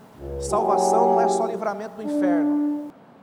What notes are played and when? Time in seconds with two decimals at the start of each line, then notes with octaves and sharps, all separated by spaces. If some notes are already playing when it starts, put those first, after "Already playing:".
0.17 C#2
0.49 F#3 A#3 E4 G4 G#4
2.05 D4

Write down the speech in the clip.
salvação não é só livramento do inferno,